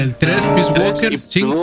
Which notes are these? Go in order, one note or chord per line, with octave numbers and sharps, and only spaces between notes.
C3
A#3
G#3
D3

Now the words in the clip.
El 3, Peace Walker, Y 5.